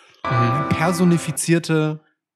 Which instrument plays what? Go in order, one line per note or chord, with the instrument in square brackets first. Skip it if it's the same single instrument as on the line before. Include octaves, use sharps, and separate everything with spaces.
[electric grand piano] F#2 A#2 C4 [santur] D4 G4 [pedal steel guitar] E4 [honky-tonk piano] D6